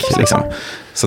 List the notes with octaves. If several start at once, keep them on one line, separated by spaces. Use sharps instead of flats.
C5
F#4
D5
D4